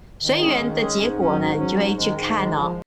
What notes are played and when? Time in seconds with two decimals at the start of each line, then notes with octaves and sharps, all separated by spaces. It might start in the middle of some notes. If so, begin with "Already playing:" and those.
0.22 D#3
0.40 G#3 C#4 G#4
0.60 D#3
0.79 G#3 C#4 G#4
0.98 G#2
1.18 F#3 C#4
1.37 G#2
1.56 F#3 C#4
1.75 G#2
1.95 D#3 G#3
2.14 G#2
2.33 D#3 G#3
2.53 F3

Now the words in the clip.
随缘的结果呢，你就会去看哦。